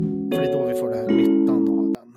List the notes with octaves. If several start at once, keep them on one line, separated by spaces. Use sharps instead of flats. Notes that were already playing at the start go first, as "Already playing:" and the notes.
Already playing: E3 G#3 C#4 F#4
B3 F#4 A4 C#5
G#3 C#4 E4 A4